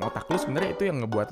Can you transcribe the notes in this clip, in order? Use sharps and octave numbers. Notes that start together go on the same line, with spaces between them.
C#5
D4 D#4
B4 D5
F#5